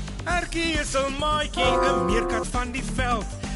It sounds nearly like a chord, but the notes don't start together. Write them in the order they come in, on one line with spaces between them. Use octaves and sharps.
F4 C4 F#4 B3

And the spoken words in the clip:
Erkie is 'n maatjie, 'n meerkat van die veld.